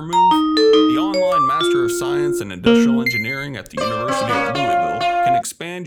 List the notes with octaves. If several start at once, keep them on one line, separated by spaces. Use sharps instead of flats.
A#5
D#4
A4
D#4
C#5
D6
F4
A#3
C7
C5 D5
C4 C5
A#3 C#4
F4
F4